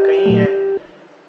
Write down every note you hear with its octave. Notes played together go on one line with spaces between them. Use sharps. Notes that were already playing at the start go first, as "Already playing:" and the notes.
Already playing: G4
A#2 F#3 A3